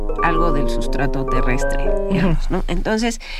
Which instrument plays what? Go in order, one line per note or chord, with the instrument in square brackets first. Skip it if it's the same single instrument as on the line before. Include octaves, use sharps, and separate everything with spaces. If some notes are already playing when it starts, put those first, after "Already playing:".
Already playing: [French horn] G#2
[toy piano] A#4
G#4
G4
[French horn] A#2 [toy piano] G#4
[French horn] C3
[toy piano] G#4
[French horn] C#3 [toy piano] A#4
[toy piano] C#5
[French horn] G3 [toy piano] D#5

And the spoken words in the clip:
algo del sustrato terrestre digamos no entonces